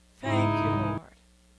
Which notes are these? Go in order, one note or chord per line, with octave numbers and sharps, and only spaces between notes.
G#2 C#3 D#4 E4
C2 G#2 D#3